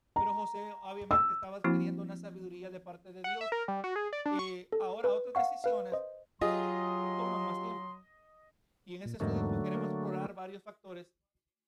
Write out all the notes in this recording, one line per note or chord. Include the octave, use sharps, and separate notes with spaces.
A#5
E6
F3 A#3 C4 E4 F#4
F#5
E5
A#4
G3
F#4
G#4
D5
D4
C#6
A4
B4
F5 F#5 C#6
B4 F5
C5 D#5
F#3 F4 G4 G#4 D#5 C6
A#2
E2 G#2 D3 F#3 A3 A#3
A#3